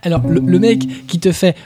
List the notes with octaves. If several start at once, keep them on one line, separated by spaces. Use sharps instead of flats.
B2
C#4
C3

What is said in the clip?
Alors, le, le mec qui te fait.